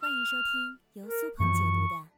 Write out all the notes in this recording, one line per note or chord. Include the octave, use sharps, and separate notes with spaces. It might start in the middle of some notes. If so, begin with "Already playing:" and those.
F6
A#4
F#2 E3 F3 C#6